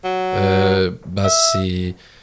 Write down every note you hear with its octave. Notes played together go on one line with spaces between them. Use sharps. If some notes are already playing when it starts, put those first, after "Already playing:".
F#3
E5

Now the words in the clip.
euh, bah c'est,